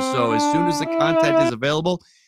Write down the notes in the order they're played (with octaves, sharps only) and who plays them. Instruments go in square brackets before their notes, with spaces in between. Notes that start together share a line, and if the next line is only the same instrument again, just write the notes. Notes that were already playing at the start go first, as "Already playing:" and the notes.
Already playing: [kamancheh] C4
D4
E4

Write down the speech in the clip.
So as soon as the content is available,